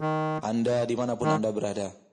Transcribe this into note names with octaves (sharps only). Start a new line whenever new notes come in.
D#3
D#3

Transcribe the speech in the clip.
Anda di mana pun Anda berada,